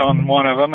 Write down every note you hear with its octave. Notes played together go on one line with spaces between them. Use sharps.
C#3 E3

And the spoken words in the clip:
on one of them,